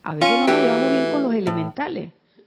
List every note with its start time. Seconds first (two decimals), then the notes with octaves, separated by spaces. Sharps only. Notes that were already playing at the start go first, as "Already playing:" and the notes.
0.21 C#4 F4
0.47 E3 A3 F#4 G4
1.47 A2